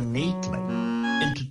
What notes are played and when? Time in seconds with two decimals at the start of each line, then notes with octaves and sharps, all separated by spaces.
0.14 F#3
0.67 A#2
1.04 C#4 G#5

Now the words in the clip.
neatly into